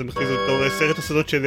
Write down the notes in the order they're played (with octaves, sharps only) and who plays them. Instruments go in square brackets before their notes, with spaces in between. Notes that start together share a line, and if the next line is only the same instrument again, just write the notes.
[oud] E3 D#4 B4 [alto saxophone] G3 [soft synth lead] C#6 [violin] G#6 C#7